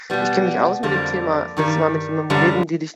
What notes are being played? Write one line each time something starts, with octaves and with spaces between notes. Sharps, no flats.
B2 G3 B3
F2 D3 G3 A#3
G2 D#3 G3
F#2 D3 G3